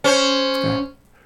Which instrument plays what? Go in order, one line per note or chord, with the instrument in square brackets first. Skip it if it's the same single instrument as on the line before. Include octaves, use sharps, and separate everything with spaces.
[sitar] C#4 C5